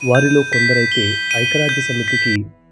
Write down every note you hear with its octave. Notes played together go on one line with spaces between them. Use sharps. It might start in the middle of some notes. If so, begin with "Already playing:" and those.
Already playing: D#7
G6
B6
G7
D#7
G6
B6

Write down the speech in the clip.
వారిలో కొందరైతే ఐక్యరాజ్య సమితికి